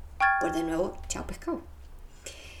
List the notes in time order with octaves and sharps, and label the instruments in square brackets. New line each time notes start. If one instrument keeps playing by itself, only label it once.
[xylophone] G5 C#6 F6 G#6 A6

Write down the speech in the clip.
pues de nuevo, chao pescado.